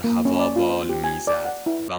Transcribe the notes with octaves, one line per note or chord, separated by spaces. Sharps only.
A#3
C#4
D5
F4
C5
G4
G#5
D5
F#5
E4